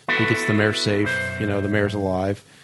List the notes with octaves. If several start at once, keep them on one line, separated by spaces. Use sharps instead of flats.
B3 E4 F#4 A4 B4
B1 F#2 C5